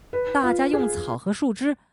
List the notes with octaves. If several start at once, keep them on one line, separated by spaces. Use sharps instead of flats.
B4
F4
G#4